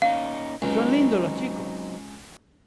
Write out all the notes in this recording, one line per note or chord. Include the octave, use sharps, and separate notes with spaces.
A#3 C#4 D#4 F5
C#2 F#3 C4 D#4